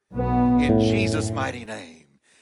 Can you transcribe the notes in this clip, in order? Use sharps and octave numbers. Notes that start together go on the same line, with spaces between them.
B1 B2 B3
F#2 A2